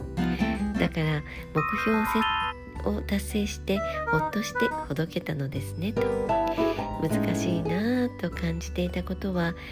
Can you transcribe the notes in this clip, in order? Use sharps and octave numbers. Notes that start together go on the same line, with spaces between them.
F3 B3 D#4 F4
D#2 A3 C4 E4 G5
G#3
A3 C4 F4
C6 C#6 D#6 E6 A#6 D#7
E6 F6 G6 C7 D#7
A5 F#6 G6
B5 C6 E6 F6
A5 E6 A6 D#7 F7 G7
F7
E5
D#5
A#4
D#4
D5
B4
D#4
G3 B3 C4 G4 A#4
B3 E4 C#5 E5 A5
E4 F#4 G#4
G#2 G4 G#5 A#5
A2 G#3 C#4 D#4
G#4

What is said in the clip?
だから目標を達成してほっとしてほどけたのですねと。難しいなぁと感じていたことは